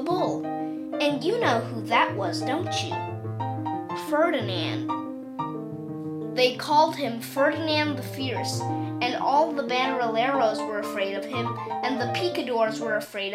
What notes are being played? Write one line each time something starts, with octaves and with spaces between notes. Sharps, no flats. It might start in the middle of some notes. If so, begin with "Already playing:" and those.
Already playing: D#4
D#3
A5 C6
D#3
C4 D#5 G5
D#4
C4
D#4 D5 F5
D#3
A3
A#2 C5 D#5
C4
D#4
D#4 C5 D#5
A#2
D#4
A3 D#5 G5
A2
D#5 G5
A2
F3 F5 A5
A2
A2
C4 G5 A#5
D#4
G5 A#5
F3
F3 A5 C6
D#4
C4
A#2
D#4
D#4
C4 A#5 D6
C4
C4
D#3 A#5 D6
A3
D#3
D#3
D#3
A3
C4
C3
C3
C3
C3
C3
D4 A5 C6
A2
A2
G3
G3
A2
C4 G5 A#5
A#2
G5 A#5
D#4
D#4
F3
F3
A#3
A#3
F3
A#3 F5 A5
D3
D3
A3 G5 A#5
D4
A5 C6
D4
A3 C6 D#6
D4
A3
A#2 C6 D#6
A#5 D6
A3
A5 C6
A3 G5 A#5
A3 A5 C6
D#5 G5
A#2
D#5 G5
F3 D5 F5
C4
C4
D3
D3 D5 F5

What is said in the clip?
bull. And you know who that was, don't you? Ferdinand. They called him Ferdinand the Fierce, and all the banderilleros were afraid of him, and the picadors were afraid